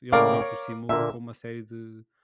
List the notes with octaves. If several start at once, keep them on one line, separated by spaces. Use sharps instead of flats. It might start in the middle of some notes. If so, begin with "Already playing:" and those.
A2 C#3 A#3 A#4 D5 F5
C#5
A#2 D3 A#3 E5